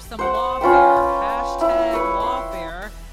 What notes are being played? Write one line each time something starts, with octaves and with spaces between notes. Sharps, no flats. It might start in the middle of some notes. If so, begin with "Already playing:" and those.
C5 F#5
C#4 F4 B4 G5
E4
B4 C#5
C6